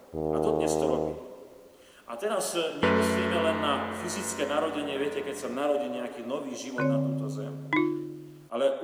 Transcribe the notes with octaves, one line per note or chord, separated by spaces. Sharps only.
D#2
F#2 A3 B4
D3 C4 C#5
D#4 F4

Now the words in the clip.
A dodnes to robí. A teraz nemyslíme len na fyzické narodenie, viete, keď sa narodí nejaký nový život na túto zem, ale